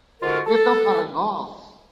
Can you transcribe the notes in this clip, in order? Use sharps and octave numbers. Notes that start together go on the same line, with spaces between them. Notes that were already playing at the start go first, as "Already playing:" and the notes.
G#2 D3 F4 F#4 A#4
A4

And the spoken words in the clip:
Então, para nós,